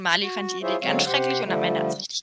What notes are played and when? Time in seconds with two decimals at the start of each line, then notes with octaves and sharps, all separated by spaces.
0.22 F#4
0.63 E4 F4 G#4 C5 C#5 E5
0.82 D3 F#3 G#3 C4 C#5 F5
1.06 C3 G4 C5 F#5
1.44 D3 F3 G3 A3